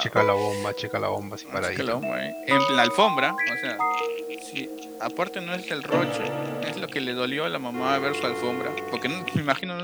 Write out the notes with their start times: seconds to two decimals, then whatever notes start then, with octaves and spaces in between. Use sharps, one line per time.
0.17 B4
2.03 E5 E7
2.51 C#5 B5 D#6 C#7
3.00 G5 C6
3.38 G#6 B6 D7
3.79 F#5 A#5 D#6 C7
4.00 A#4
5.91 A#2 C#3 B3 D4 D#4 A4
7.74 G2 F4 F#4 A4